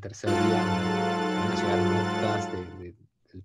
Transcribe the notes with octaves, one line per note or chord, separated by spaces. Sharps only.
G#2 F#3 F4 A4 F#6 A6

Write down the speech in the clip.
tercer día me, van a llegar notas de, del